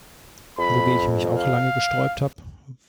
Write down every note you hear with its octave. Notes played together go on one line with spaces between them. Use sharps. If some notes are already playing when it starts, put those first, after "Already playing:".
F2 B5
F5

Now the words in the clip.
wogegen ich mich auch lange gesträubt habe.